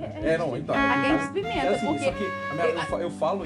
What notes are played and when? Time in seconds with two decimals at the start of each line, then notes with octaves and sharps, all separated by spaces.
0.73 C#4
1.43 F5
2.12 C#5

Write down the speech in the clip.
É, não, então. É a gente casa- experimenta, é assim, porque Só que a minha- eu, eu falo